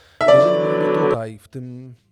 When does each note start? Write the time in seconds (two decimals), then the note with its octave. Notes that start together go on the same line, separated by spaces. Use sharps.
0.21 E5
0.28 D3 F#3 B3 D5